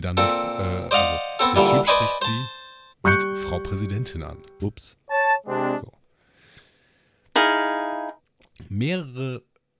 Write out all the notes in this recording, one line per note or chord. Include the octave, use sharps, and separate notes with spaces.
A#2 C4 A4
C5 D5 D#5 F5 F#5
B3 C4 A4
A#2 D3 E3 G3
B4 C5 D5 D#5 G#5 B5
C5 A5
G3 C#6 F#6 G6 C#7
C#5 A5
C3 G#3 C4 D4
D#4 E4 G#4 F5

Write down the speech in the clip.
dann mit, äh, also der Typ spricht sie mit Frau Präsidentin an. Ups. So. Mehrere